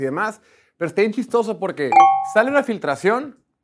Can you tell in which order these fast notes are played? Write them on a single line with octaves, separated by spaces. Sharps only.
G#5 G5 C#6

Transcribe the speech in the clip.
y demás. Pero está bien chistoso porque sale una filtración